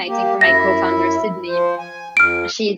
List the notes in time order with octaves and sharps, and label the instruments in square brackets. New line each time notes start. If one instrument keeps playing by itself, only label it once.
[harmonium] A#3 G4
[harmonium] F#2 E4 E5 [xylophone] A#6
[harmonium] F3 C5
G#5
[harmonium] F2 [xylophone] F6 D7